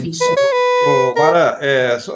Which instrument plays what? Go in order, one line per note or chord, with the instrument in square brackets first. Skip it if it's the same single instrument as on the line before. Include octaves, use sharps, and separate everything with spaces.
[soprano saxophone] B4
C#5
B4
A#4